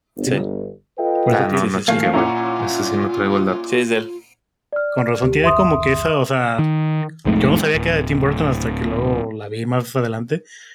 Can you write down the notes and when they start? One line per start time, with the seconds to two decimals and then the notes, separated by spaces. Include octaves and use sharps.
0.16 G1
0.97 F4 A4 B4 D#5 F5 G5
1.88 E3 A3 A#3 F5
2.13 A#2 C#4 E4 F4 F#5 A#5
4.73 D5 F6
5.23 D2 G4
5.44 G1 D#2 E5 C6 D#6
6.59 D#3
7.25 B1 F2 G#2 A3
7.75 D1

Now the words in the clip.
Sí. ¿no? Por eso Ah, no, no sí, chequé, güey. Ese sí no traigo el dato. Sí, es de él. Con razón tiene como que esa, o sea, yo no sabía que era de Tim Burton hasta que luego la vi más adelante,